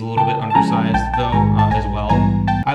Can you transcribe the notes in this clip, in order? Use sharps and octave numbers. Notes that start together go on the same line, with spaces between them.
C#3 G5 A5
A5
F3 G#3 C#4 G#5 A#5
A#1 G5 A5
G5 A5
G#2 D#3 G#3 G#5 A#5
A5
A#1 G#5 A#5
G#2 E3 G3 B3 G#5 A#5
G5 A5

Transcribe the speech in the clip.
a little bit undersized though uh, as well. I